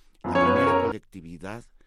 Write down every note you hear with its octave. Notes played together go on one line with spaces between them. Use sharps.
F#2 F3 B3
C#4 C#5
B3 B4
C#4 C#5
A#4